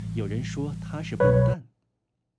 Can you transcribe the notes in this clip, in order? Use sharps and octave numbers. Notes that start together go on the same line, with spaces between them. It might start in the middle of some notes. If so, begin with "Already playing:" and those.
Already playing: A1 A2 E3 G3
C2 B2 F#3 B4 C#5